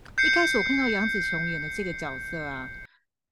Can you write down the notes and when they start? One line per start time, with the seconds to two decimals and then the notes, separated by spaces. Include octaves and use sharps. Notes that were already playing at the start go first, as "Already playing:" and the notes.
0.18 G6 C7 C#7